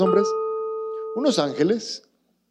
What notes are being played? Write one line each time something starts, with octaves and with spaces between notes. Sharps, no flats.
A4 D#6